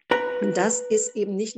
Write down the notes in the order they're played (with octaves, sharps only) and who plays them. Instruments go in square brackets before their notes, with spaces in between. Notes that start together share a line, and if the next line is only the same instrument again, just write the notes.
[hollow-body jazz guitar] B4 A#5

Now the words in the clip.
Und das ist eben nicht